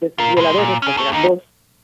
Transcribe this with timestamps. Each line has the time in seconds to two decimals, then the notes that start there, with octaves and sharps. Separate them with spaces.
0.18 F4 A#4
0.37 B2 G#3
0.58 A#2
0.82 C#4 G#4
0.97 A4 C#5
1.12 D#2 D#4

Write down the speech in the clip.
sus violadores, porque eran dos,